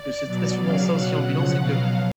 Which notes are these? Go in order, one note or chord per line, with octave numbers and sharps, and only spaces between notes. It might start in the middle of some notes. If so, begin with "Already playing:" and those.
Already playing: D5
B2 F#3
C#3 F#3 F5
B2 F#3 F#5
C#3 F3
B2 F#3 F5